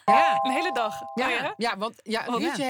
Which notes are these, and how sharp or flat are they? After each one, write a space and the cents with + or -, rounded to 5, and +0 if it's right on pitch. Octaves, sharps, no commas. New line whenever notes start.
E5 +5 G5 +35 C6 +0